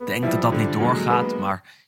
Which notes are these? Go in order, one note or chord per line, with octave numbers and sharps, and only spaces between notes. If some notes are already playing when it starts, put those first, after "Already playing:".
Already playing: B3
F3 G3 E4
D3
F#3 G#3 A#3
B3